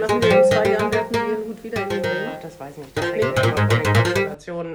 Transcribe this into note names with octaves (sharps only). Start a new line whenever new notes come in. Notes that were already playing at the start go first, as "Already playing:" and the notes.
G#3
F3
G3
D#3
G3
G#3
A#3
A#3
G3
F3
D#3
D#3
F3
C3
C3
A#2
G#2
A#2
G#2
A#2
F3
G3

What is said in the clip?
machen wir ja- in zwei Jahren, werfen Sie Ihren Hut wieder in den Ring. Ach, das weiß ich nicht. Das hängt Nee? ja immer von den Konstellationen